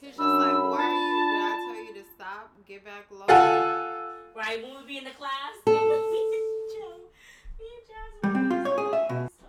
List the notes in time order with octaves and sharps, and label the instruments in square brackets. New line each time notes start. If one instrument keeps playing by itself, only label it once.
[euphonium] F#2 [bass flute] D4 [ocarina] B5 [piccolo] E6
[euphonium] D4 [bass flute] F4 [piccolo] A5
[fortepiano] F4 A4 F#5 G#5
[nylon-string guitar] A4
[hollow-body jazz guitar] G3
C4
F4
C#5
G#4
E5
B2